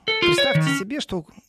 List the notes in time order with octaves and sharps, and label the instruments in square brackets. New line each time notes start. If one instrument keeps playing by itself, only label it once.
[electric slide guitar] A4
F4
C#5
D#3
C#4